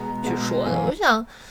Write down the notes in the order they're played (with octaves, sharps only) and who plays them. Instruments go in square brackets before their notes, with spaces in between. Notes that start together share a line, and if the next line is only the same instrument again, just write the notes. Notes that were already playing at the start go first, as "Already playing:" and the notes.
Already playing: [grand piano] B2 G#3 B3 A#5
B2 G#3 B3
F#2 E3 A#3 G#5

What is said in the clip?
去说的，我想